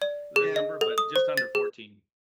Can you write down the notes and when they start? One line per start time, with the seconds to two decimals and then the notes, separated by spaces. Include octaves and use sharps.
0.02 D5
0.36 G#4
0.56 D#5
0.81 A4
0.98 D#6
1.16 C5
1.37 A6
1.55 G#4